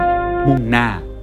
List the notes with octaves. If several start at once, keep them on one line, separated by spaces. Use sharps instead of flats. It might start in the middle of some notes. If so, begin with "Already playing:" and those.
Already playing: F4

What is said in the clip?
มุ่งหน้า